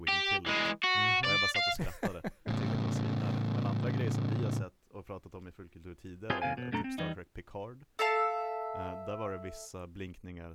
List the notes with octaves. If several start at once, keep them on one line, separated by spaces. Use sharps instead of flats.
G4
E3 G#3
F#4
D5
F5
A2 C#3
C4 D4 E4 F4 G4 G#4
D#2 C3 F5 G#5
B2
F#2 B2 A3 D4 A4 A#5
C4
E3 G3 D#4
A4 E5 F5 A5